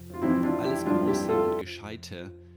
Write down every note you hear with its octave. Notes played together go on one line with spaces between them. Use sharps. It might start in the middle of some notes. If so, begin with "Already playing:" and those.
F4
F2 E3 C4 E4
D4 F4
E4 G4
G2 F3 D4 F4
E4 G4
F4 A4